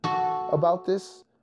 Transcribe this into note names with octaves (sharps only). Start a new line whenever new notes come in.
F#4 A4